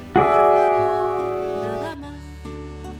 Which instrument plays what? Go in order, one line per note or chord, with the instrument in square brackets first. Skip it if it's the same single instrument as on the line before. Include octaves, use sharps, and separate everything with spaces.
[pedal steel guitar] F#4 G#4 D5 E5